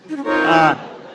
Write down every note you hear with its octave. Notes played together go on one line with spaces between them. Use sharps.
D#4
C#4
C4 D#4 F4 A#4 C#5